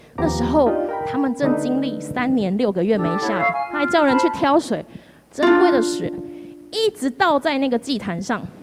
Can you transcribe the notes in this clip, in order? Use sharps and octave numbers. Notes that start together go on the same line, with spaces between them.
D#2 F3 B3 G4 A#5 D6
D4 D#4 F4 G4 D5 D#5
A#4 G5 B5
D3 A3 D4 D#4 A4 B4
D4 G4 A4
E4 A4 C#5 F#5
F5 C#6 E6
G#5 F6
F4
F4 C5 A5 B5
D4 F4